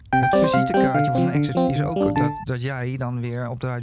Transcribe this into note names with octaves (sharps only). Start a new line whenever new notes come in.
C3 G5
G5
G3 C4 D5
C5
C3 F5
G3 C4 G5
D3 F5
F3 C4
D3
F3 C4
D3
G3 D4
D3 A5